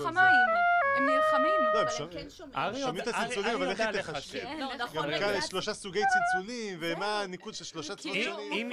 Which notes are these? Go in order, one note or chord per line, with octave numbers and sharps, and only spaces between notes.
F#5
E5
F5
C#5
D#5
G5
F#5
F5
F#5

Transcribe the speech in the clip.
המים, הם נלחמים. לא, אבל הם כן שומעים. שומעים את הצלצולים, אבל איך היא תחשב? לחשב. כן, לא, נכון, גם יכול כאן? יש שלושה סוגי צלצולים, ומה הניקוד של שלושה כאילו, שונים?